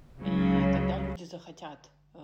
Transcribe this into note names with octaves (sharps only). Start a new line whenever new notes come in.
C#2 C#3 F#3